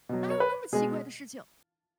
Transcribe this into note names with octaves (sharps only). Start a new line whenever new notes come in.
B2 F#3
C#5
B4
B2 G#3 G#4